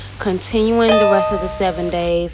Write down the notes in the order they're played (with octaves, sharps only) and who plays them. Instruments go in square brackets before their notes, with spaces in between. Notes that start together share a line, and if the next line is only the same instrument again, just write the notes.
[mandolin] D#5 A5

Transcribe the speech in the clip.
continuing the rest of the seven days,